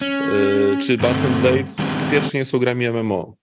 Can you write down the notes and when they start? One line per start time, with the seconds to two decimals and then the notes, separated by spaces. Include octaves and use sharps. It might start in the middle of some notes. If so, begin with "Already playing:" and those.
0.01 C#4
1.00 G2 D3 A3 C4
1.79 D#3 G3 G#3 B3 C4 D4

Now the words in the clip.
yy, czy Battle Blade po pierwsze nie są grami MMO.